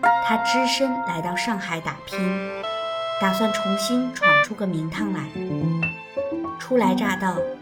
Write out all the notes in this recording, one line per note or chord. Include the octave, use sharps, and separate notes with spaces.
F5 A#5
G3
E5
D5
D#4
F#3
D3
E3
E7
C#5
E4
C#6
B3
G#6
C5